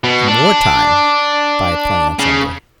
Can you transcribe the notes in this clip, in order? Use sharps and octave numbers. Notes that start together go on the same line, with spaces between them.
B2
D4
C#3